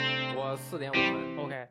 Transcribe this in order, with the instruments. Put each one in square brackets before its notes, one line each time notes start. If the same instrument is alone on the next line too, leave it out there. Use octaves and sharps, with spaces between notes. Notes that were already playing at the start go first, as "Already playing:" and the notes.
Already playing: [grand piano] C3 A3 D4 [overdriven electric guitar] C4
[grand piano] E3 C4 G4 [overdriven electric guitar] G3